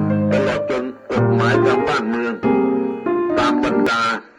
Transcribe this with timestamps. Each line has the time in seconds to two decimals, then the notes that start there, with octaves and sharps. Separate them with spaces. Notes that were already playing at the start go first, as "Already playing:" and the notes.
Already playing: G#2 D#3 G#3
0.10 C5
0.31 D5
0.52 D5
1.15 A#2 G3 A#3
1.54 F4
1.62 G4
1.71 G#4
1.79 A#4
2.43 C3 G3 A#3 G#4
3.06 F4
3.29 D#4
3.38 D4
3.69 G3 A#3 D4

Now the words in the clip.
ตลอดจนกฎหมายทางบ้านเมืองตามบรรดา